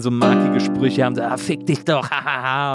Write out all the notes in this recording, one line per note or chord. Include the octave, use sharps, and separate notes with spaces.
B2 G3 D4 F4 D5 D#5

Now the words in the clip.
so markige Sprüche haben, so, ah, fick dich doch, hahaha